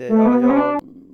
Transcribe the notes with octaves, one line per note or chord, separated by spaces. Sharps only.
A3
B3
B3
C#4
D4